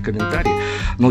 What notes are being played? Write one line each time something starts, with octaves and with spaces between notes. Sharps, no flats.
F3
G#4